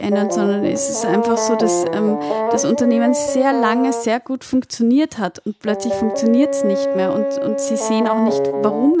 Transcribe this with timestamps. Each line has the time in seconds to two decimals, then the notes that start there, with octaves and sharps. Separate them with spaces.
0.11 G3
0.30 F3
0.47 G3
0.65 C#4
0.95 A3
1.01 A#3
1.37 A3
1.61 F3
1.84 E3
2.09 D3
2.32 A3
2.48 A#3
2.57 C#4
2.75 D4
2.81 C#4
3.04 D4
3.28 C#4
3.51 A#3
3.75 A#3
5.67 G3
5.90 G3
6.14 C#4
7.81 A3
8.05 A3
8.28 C#3
8.52 C#3
8.70 D3